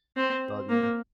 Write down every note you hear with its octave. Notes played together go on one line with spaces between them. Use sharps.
C4
A#3